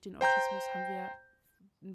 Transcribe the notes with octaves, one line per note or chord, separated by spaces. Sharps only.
C5 G5 A#5 G6